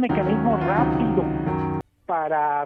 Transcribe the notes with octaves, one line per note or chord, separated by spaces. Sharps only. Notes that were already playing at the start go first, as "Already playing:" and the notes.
D#2 D#3 F#3 D#4
C#4
F#4
F4
C#2 C3 D#3 F#3 D#4
F#2 D#3 F#3